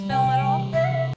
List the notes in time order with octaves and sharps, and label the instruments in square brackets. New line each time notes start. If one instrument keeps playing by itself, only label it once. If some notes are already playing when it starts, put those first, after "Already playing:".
Already playing: [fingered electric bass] G3
[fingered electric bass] C3 [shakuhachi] G5
[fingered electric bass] C3
G3
E3
[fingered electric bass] C3 [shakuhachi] E5
[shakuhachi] F#5
[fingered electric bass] E3 [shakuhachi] E5